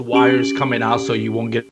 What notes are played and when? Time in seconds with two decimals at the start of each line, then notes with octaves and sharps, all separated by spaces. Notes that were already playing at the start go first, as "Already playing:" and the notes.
0.13 C#4 G4 D7 F#7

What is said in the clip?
wires coming out so you won't get